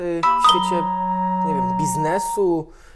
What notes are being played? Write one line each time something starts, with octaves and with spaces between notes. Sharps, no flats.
A#3 G4 B5 E6
F#3 A#5 D#6 G7